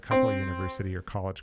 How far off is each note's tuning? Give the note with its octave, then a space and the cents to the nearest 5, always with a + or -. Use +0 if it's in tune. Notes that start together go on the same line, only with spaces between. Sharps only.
C4 +5